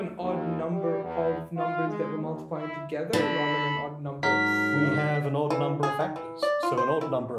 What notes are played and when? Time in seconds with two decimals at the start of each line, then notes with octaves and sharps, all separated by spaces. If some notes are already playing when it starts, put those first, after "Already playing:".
0.22 D#2
0.71 G3
1.03 E2
1.55 F4
1.87 G#3
2.19 D#2
2.54 E4
3.13 D3 A4 B5
4.23 G#2 F#3 A#4 B6
5.50 E3
5.83 G#4
6.00 D#3
6.16 E3
6.43 D5
6.63 F4
6.77 C5
7.01 E4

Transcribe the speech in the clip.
an odd number of numbers that we're multiplying together rather than an odd number itself? We have an odd number of factors. So an odd number